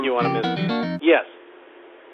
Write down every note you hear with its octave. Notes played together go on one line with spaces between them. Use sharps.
F2 C#3 G4
F2 B3 E4 A#4 F#5
D3 E3 F#3 G3
A#3 D4 F#4
F2 D#4